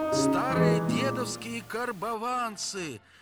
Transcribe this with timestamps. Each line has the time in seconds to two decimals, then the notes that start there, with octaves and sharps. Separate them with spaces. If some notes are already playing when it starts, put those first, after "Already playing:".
Already playing: D#4
0.12 C#3
0.50 E3 G#3
0.88 A#2